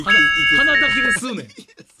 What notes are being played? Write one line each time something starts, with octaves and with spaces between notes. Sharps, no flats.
E6 G#6 C#7 F7
A#6